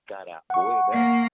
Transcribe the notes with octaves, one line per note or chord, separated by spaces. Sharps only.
F#5 C#6
A#3